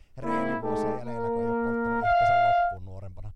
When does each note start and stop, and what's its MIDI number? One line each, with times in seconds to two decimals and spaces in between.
0.24 0.57 44
0.24 0.57 58
0.24 0.57 60
0.24 0.57 64
0.63 0.94 56
0.63 0.94 57
0.63 0.94 63
0.63 0.94 67
0.63 0.94 69
1.04 2.02 58
1.04 2.02 70
2.03 2.70 76
2.03 2.70 77